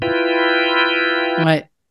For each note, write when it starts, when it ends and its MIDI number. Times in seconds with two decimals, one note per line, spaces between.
0.02 1.43 64
0.02 1.43 65
0.02 1.43 71
0.02 1.43 79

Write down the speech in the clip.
Quoi. Ouais,